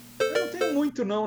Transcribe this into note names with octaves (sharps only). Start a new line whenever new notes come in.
A4 C5
A#4 D5
A4 C5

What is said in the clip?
Eu não tenho muito, não.